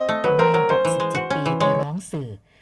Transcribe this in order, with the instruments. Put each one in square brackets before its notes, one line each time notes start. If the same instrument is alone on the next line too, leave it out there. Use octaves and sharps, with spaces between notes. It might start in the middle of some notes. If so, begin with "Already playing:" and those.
Already playing: [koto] C4 [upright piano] D#5
[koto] A3
[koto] F#3 [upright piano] B4
[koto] C4 [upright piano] A#4
[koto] F#3 [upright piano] A#4
[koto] C#4 [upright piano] C5
[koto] E3
G#3
F#4
C#4
E3
[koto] G#3 [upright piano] C#5